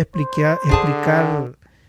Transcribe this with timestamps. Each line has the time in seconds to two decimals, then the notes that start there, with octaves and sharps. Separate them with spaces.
0.15 C5
0.69 D3 D4 G#4 A5
1.06 G5